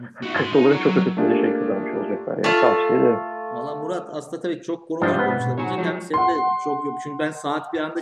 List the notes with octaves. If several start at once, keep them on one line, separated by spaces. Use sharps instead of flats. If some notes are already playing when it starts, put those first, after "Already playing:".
D#4 F#4
G#2 C6
D#4
F#4 C#5
F#3
A3 A#3 D4 F4 G4 G#4
A3 F4
G#2 F3 G3 D4 C5 E5
B3 B4
B2
G#2 F#4 C#5
F3 F#3 G#3 C#5
F#5 C6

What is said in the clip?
40 doların çok ötesinde şey kazanmış olacaklar yani. Tavsiye ederim. Valla Murat aslında tabii çok konu var konuşulabilecek. Hem senin de çok yok. Çünkü ben saat bir anda